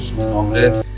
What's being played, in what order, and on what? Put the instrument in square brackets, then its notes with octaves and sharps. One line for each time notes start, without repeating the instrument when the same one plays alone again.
[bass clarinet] A2
G#2
A2